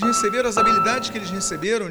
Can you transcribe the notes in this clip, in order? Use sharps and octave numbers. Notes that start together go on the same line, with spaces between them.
E6
E6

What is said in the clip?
receberam, as habilidades que eles receberam,